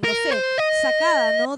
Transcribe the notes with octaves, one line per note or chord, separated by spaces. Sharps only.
A#4
C5
D#5